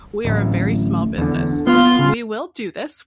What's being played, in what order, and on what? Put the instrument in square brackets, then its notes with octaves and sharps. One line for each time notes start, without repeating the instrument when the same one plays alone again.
[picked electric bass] D1 A1
E2 D3
[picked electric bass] B3 [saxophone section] F4
[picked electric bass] C#3